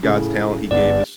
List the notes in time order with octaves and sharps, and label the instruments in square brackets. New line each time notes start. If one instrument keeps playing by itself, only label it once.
[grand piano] A2 C#3
[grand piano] G1 B3 [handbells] D5